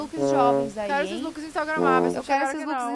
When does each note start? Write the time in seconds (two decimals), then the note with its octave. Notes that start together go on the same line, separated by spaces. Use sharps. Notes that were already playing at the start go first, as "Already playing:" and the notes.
0.17 C#3
1.77 F2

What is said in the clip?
looks jovens aí, Quero hein? esses looks instagramáveis. Eu quero esses looks não.